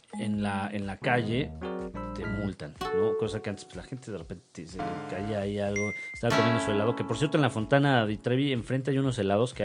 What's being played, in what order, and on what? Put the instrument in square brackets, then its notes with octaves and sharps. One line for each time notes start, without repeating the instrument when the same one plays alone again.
[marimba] G#3
[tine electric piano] B2 D#3 G#3 B3
D#2
F#3 C4 F#4 G#4 A#4 D5
A#1 G3 D4 C5 B5 E6
A#1 A2 G#3 F6 B6
[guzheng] F#4 A4
[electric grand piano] G#2 D3 F5
[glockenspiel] C7
[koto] A3 C#4 E4